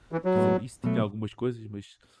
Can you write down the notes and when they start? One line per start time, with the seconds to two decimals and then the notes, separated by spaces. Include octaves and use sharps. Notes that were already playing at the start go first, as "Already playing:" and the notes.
0.12 E3
0.25 F#3
0.36 A2 G#3 B3
0.84 B2 F#3 A3